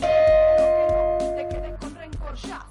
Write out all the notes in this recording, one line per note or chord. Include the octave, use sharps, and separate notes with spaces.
F4 D#5